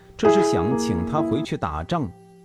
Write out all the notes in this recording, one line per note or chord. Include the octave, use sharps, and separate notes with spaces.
E4 G#4
A#3
E4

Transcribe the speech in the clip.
这是想请他回去打仗。